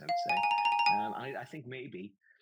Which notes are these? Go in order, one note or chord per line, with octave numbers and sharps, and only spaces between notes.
F5
G#5
A#5
G#5
A#5
G#5
A#5
G#5
A#5
G#5